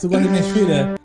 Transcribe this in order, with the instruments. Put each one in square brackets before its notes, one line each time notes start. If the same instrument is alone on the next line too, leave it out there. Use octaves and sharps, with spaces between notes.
[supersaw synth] G3